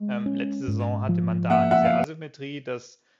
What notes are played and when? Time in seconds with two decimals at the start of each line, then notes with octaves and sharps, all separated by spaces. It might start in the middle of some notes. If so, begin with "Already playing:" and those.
Already playing: G#3
0.26 C#4
0.68 G#2
1.09 F3
1.50 A#3 E5 F#5
1.71 E5 F#5
1.85 F5